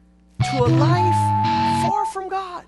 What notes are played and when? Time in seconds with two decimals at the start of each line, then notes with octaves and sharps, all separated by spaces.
0.40 C2 F#5
0.66 A2 C3 E4
0.95 G#2 A5
1.44 A#3 E4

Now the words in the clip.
to a life far from God.